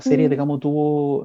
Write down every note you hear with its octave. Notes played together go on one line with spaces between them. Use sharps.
C4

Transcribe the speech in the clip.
serie, digamos, tuvo,